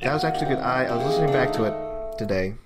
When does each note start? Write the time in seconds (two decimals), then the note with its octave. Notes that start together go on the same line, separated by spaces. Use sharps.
0.02 A#3 F#4
0.23 D#3
0.35 G4
0.45 C3
0.68 G3
0.89 A#3 G4
1.00 G#4
1.11 D#3
1.28 A3 D4 D#4
1.54 A3